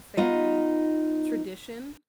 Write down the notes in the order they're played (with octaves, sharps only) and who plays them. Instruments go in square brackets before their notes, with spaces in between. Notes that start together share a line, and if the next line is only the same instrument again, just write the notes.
[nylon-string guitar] B3 D#4 F4 D#5